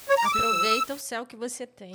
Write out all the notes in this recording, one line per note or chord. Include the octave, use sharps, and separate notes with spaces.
C#5
A#5
D6
E6